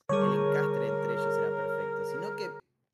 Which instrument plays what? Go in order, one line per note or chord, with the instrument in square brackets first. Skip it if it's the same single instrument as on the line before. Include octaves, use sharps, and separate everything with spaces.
[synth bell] D3 G3 G#4 [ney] A#4 [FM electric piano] C#5